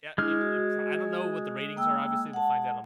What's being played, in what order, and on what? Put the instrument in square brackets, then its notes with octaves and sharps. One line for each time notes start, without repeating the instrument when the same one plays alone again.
[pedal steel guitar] G#3 F6 [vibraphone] D4 E4
[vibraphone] F#4
A#3 G5 E6
F#5 A5